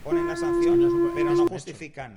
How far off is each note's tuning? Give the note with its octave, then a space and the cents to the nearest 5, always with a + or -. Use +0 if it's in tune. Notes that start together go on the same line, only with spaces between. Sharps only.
F4 -30